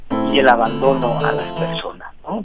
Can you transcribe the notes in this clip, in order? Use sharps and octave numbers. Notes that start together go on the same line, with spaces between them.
A2 A3 C4 E4 A4
G#2
D3
E3
D#3
D3
F3
E3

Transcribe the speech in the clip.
y el abandono a las personas, ¿no?